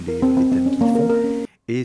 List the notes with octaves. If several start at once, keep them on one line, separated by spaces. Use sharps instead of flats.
A#4
C4
C4
C4
C#4
A#3
A#4
A#4
C#4